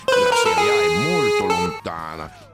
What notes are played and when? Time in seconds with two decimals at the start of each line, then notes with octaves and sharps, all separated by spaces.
0.08 C5
0.12 B4
0.32 A#4
0.46 A4
0.58 G#4
1.50 A4